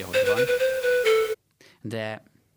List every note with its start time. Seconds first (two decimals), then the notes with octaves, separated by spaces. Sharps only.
0.14 C5
0.25 B4
0.36 B4
0.47 B4
0.59 C5
0.82 B4
1.05 A4